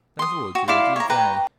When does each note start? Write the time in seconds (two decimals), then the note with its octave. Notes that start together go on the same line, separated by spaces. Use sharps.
0.19 C6 D#6
0.55 F#4
0.68 E4 D5 F5 C6
0.96 C#5 A#5
1.10 B4 G5 A#5